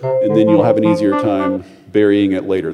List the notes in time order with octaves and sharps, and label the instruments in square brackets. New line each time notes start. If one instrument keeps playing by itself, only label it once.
[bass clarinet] C3 [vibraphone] C5
[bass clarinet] D3
F3
D#3
F3
D4
D4